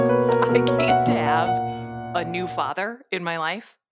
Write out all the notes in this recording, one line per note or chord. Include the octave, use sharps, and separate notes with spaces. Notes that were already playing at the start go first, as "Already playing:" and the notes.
Already playing: B2 A#3 C#5
B4
A#4
B2 A#3 A#4
C#5
E5
F#5
A#2 A#3
F#5
F#5